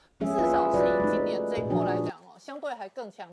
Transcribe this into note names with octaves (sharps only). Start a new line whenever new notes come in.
F3 G#3 C#4 G#4 E5
A#3 E4 F4 G#4 B4 E5
G3 F#4 B4 D5
G#3 A3 D#4
A#2 G#4
F3 D4 F#4